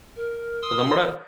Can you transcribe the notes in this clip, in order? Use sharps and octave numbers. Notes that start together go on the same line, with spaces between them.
A#4
C6 D#6 E6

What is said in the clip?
അപ്പൊ നമ്മുടെ